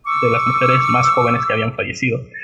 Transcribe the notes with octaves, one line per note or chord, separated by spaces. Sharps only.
C#6 D6 E6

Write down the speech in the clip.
de las mujeres más jóvenes que habían fallecido.